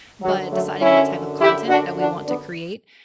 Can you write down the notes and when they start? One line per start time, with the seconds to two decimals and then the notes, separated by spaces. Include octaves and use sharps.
0.22 F#2 D3 F#3
0.51 F#3 A3
0.81 C#4 E4
1.39 E4 G4
1.68 D4 F#4
1.98 D4 F#4
2.26 B3 D4